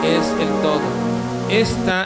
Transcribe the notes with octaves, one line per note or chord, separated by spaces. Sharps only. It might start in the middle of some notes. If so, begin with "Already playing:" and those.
Already playing: G3 A#3 D#4 G#4 C#5
B2 F#3 A#3